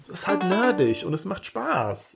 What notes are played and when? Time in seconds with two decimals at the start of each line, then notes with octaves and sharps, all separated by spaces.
0.29 D4
0.41 F#4
0.51 E4
0.63 D4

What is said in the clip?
Es ist halt nerdig und es macht Spaß.